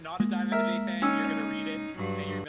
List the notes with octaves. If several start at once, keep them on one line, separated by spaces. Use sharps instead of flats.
G#3 A#3
A#4 E5
C#4 D#4 E6
G2 F#3